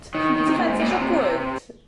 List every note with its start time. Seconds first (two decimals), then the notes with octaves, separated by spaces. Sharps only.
0.15 D#3
0.36 D#3
0.47 C3
0.58 A#2
0.69 G#2
0.79 A#2
0.91 C3
1.01 C3
1.12 C3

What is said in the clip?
Und sie können es ja schon gut.